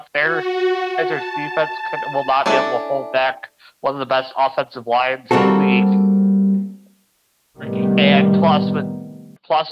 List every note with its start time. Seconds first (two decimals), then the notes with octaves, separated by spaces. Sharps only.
0.20 F#4
1.03 A5
1.38 A5
2.46 C#4 D4 E4 A4
5.31 G3 A#3 C4 F#4 A4
7.56 A2 C3 D#3 G3 B3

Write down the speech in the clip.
their Chargers defense can, will not be able to hold back one of the best offensive lines in the league, Ricky. and plus with plus